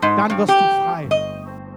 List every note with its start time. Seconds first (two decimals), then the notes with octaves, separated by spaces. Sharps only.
0.02 G#2
0.30 G2
0.48 G4
1.11 D#5